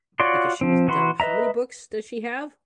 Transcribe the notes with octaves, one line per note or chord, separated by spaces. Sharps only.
F4 F#4 C#5 D5 C6
F3 C4
E3 F#4 B5 C6
B4 D#5 E5 A#5